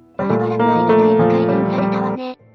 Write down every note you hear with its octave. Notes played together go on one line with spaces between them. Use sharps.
G3
A#2 A3
A#3
F3
A3
A#2 F3
G3
F3
G3